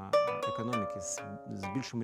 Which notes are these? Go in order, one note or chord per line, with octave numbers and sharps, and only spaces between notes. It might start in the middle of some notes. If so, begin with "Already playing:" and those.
D5
B3
C#5
C#3 D5
C#3
G3